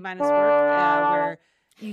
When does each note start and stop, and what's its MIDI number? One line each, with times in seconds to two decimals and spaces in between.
0.21 1.26 50
0.21 1.26 62